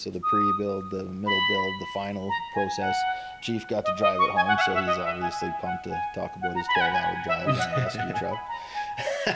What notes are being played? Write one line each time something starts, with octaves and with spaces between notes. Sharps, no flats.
D#6
B5
A#5
G#5
F#5
D#5
D#5
C#6
G#5
F#5
E5
F#5
E5
D#5
E5
G#5
G#5
F#5
G#5
F#5
A#5
B5
G#5
F#5
G#5
E5
D#5
F#5
D#5
E5
F#5
G#5
B5
A#5
G#5